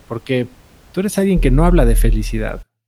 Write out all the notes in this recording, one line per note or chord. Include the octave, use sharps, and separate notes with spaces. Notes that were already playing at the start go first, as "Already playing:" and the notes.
D#1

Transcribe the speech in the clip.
Porque tú eres alguien que no habla de felicidad,